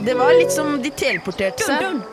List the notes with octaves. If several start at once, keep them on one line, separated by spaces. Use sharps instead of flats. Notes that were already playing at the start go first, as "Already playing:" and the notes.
F#2 C#3 B4
C#5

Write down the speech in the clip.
Det var litt som de teleporterte seg.